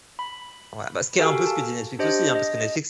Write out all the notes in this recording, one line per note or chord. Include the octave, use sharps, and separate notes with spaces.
B5
F#4 G4 A4 A#4 F5 G#5
A5
D4 G4 C5 D#5
D#5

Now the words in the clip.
Bah, ce qui est un peu ce que dit Netflix aussi, hein, parce que Netflix,